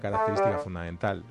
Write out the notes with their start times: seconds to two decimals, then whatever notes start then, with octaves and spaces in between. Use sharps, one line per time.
0.13 A3
0.35 G3
0.50 D3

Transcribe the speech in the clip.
característica fundamental,